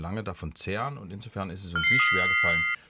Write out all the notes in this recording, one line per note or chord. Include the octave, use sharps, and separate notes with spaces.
F6
C7
B6
D#6
B6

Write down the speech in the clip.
lange davon zehren. Und insofern ist es uns nicht schwer gefallen,